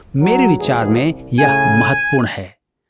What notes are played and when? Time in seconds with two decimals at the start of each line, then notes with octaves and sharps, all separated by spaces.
0.20 F#3
0.58 G#1 E2 G#4
1.06 C2
1.38 A2 C#3 G#5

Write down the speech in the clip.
मेरे विचार में यह महत्वपूर्ण है।